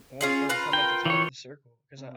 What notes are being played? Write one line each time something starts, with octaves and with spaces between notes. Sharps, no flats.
C#4 F4 G#4
F4 A#4 B4
G5
E3 C#5